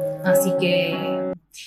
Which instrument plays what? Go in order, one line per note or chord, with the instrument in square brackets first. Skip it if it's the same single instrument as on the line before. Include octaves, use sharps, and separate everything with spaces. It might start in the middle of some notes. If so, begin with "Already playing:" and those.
Already playing: [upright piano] D#3 [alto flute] C#5
[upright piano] F#3 C#4
D#3
F#3 C#4